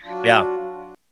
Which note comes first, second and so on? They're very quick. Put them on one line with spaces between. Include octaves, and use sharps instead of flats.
F4 D4 F#3 F#4